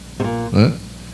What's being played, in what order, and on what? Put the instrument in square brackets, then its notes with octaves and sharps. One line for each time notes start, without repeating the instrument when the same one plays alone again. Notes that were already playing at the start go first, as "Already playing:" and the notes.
[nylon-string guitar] C3
A#2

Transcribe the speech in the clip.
né?